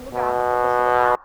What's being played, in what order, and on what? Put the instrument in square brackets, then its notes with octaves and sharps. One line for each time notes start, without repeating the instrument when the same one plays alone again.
[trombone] B2